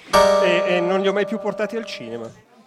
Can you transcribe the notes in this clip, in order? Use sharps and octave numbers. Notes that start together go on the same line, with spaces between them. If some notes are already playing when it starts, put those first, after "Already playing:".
G3 G#3 E5 F#5 A#5 D6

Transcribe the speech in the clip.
E, e non li ho mai più portati al cinema.